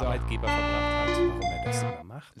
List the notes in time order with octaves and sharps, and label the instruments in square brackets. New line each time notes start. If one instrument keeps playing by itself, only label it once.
[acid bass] A#1
[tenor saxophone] D4 [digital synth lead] A5
[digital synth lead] F4
F5
[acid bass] A#2 [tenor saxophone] B3